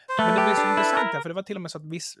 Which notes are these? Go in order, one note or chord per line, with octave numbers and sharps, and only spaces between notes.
C5
A3 A4 B4
G4
D4
E4
A#4